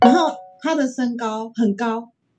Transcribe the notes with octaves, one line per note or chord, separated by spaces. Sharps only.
C#5 F#5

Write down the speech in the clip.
然后他的身高很高，